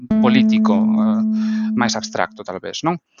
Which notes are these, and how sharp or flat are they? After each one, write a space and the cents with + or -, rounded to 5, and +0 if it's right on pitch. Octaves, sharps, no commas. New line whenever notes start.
A3 -20